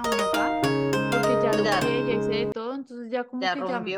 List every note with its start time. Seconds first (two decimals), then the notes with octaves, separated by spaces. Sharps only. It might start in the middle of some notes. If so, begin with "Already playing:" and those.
0.04 A#4 D#5
0.12 C#5
0.19 D#5
0.33 D#4 F5
0.63 C#3 C#5
0.93 G#3 C5
1.12 F5
1.23 A#4 D#5
1.52 D#4 C#5
1.72 C#5
1.81 C#3 C5
2.11 G#3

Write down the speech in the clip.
a un hogar, porque ya lo Ya, que ya hice de todo, entonces ya como ya que ya,